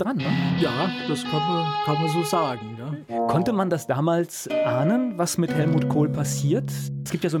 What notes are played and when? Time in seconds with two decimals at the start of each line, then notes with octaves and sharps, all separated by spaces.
0.20 F2 C#3
0.58 B3
1.25 G#4
3.09 A#2
4.50 D4 D#5
5.48 C#2 B3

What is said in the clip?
dran, ne? Ja, das kann man, kann man so sagen. Ja. Konnte man das damals ahnen, was mit Helmut Kohl passiert? Es gibt ja so